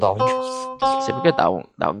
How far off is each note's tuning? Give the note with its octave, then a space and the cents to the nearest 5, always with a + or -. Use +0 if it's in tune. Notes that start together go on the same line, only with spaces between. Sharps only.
C4 -30
C4 +45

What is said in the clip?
나온 게 없어. 새벽에 나온, 나온